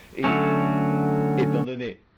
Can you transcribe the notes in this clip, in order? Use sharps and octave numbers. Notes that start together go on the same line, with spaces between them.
D3 F#3 A3 C#4